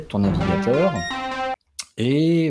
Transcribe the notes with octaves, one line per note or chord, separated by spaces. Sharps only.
A1
G3
F4
A#6
C4
C4